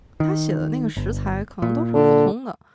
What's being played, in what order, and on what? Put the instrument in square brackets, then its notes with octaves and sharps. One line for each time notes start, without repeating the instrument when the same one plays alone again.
[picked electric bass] D#3
G1
A#2
[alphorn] D3